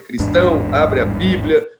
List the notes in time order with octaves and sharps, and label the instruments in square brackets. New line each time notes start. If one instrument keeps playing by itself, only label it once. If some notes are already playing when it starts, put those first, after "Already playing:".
[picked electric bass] A1 E2 G#2 D4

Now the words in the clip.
cristão, abre a Bíblia,